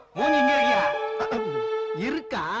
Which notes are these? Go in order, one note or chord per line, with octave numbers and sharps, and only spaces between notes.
D5 G#5
A4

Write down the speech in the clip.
மூஞ்சி இங்க இருக்கியா? இருக்கா?